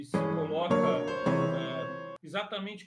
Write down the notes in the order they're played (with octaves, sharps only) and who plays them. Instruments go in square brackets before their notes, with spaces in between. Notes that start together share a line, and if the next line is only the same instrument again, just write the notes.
[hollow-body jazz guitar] G2 E3 G#3 C#4
[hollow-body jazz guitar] D2 D3 F#3 A#3 [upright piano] C#5
[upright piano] C5
[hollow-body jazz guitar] C3 E3 G#3 [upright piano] C#5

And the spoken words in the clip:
e se coloca uh, exatamente